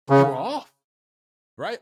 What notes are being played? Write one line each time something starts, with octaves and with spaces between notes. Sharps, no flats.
C#3